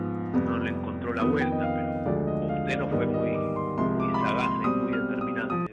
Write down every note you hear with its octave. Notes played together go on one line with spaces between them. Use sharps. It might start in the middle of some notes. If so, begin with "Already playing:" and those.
Already playing: G#2 F3 B3
F2 C3 G3 B3
F2 D#3 B3 D#6
G5
D#5
F5
D#5
D2 D3 F3 G#3 D5
D#5
F5
D5
G#2 D#3 G3 B3 D#5
D#5
D6
C6
C2 C3 F3 G#3 C6
D6
B5
C6
C6
B2 G3 C4 D#6
F6
D#6
F3 D#6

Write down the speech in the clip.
no le encontró la vuelta, pero o usted no fue muy muy sagaz y muy determinante.